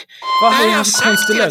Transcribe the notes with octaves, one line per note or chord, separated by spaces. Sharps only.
C6
F#6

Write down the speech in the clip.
Vad det är här här jag sagt hela lögn?